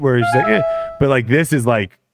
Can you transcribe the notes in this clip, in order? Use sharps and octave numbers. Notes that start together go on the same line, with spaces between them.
F5
G#5
E5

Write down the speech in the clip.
Where it's like, eh. but like this is like